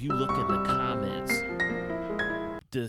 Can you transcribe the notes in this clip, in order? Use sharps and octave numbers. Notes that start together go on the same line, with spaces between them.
G3 E6
C2 C#6
G3 E6
C3 E6
C4
C4
A#3 C7
F3
A#6
A#3
E4
G#3
G#6
E4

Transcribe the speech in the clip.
you look in the comments, the